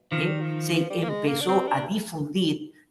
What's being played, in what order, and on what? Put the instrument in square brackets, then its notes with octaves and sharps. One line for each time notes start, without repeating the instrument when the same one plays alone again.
[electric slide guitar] D#3 [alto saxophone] F3
[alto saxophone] G3
F3
G3
A#3
G#3
A#3
D4
C4
D4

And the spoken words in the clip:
¿eh? se empezó a difundir